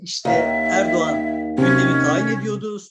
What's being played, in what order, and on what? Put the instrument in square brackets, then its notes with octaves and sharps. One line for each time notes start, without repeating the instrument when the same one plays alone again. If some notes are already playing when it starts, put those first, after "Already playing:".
[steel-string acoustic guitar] D#2 D#3 [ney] E5
[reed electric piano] C3 [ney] C#4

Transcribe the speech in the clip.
işte Erdoğan gündemi tayin ediyordu.